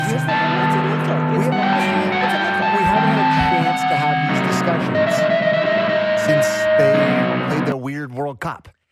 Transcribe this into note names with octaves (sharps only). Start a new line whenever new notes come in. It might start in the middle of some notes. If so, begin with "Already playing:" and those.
Already playing: C3 D#3 G5
D#3 G3 B3 A5
F#5
G2 F#3 A3 G5
A5
G5
F#5
A5
G5
A5
D#3 G3 C4 G5
A5
F#5
F#5
C3 F#3 A3 D#4
D#5
E5
D#5
E5
D#5
E5
A2 G3 D#4 D#5
E5
D#5
D#5
C3 F#3 B3 D#4